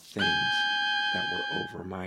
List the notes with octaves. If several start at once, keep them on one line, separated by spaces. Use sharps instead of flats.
G#5 G6